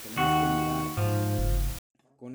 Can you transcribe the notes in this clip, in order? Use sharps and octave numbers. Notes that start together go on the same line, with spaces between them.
D#2 F#4
G#2 F3
F#1